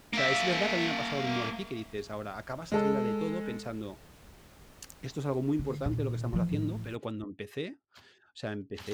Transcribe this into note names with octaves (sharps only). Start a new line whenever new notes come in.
A#3 E5
G#3 A4
D3
D#2 A#2
E3 F3
A2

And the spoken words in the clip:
O sea, es verdad que a mí me ha pasado lo mismo que a ti, que dices, ahora acabas arriba de todo pensando, esto es algo muy importante lo que estamos haciendo, pero cuando empecé, o sea, empecé